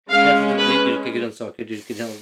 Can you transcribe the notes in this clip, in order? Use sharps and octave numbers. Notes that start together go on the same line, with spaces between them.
G#3 C#4 F5
B4